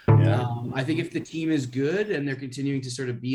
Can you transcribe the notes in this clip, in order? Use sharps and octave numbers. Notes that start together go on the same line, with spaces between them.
A2 D3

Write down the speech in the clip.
Yeah. um, I think if the team is good and they're continuing to sort of be